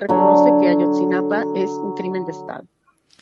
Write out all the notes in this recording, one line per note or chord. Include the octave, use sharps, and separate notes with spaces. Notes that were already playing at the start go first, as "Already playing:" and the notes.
D3 F#3 C#5